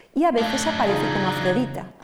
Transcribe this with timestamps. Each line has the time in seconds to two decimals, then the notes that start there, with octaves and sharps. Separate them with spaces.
0.38 F#3 A3 D4 F5
0.87 E2 C#3 D#4 F4 G#4